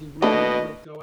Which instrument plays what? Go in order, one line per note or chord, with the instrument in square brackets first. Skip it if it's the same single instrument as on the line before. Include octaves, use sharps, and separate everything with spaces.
[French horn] B2 [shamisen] A3 A4 B4 [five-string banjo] A#3 D4 E4 [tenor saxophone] D#5